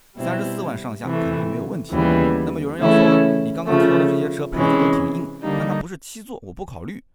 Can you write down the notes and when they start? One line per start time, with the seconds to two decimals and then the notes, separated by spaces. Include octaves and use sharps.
0.16 B2 G3 C4 E4
1.04 C3 E3 A3
1.91 D#2 C#3 E3 G3 B3
2.78 C#3 E3 A3 C#4 E4
3.66 C#3 F3 A3
4.54 C3 E3 G#3 C#4
5.41 D3 G3 A#3 D#4